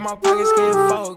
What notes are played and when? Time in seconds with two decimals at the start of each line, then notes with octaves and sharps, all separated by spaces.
0.23 G4
0.33 G#4
0.42 A4
0.58 G#4
0.74 G4